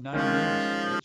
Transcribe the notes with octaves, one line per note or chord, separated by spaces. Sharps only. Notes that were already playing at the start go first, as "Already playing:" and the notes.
D#3 F3 G#3 C#4 F4